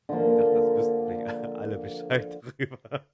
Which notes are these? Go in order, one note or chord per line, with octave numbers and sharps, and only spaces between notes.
D3 F3 A#3